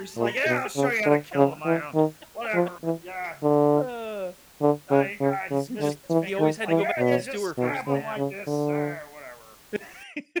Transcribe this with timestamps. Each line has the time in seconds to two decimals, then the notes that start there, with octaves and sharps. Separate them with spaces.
0.17 A#2
0.47 B2
0.76 C#3
1.06 D3
1.36 C#3
1.66 E3
1.95 D#3
2.54 F3
2.84 E3
3.43 D3
4.62 D3
4.91 C#3
5.21 C#3
5.50 C#3
5.80 D3
6.10 E3
6.39 D#3
6.69 E3
6.98 B2
7.58 B2
7.87 C#3
8.17 C#3
8.47 D3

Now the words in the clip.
He's like, yeah, I'll show you how to kill him. I don't, whatever. Yeah, Uh, I, uh, he's Just- he always had to Like, go back "Yeah, to the sewer for his him nap." like this, uh, whatever.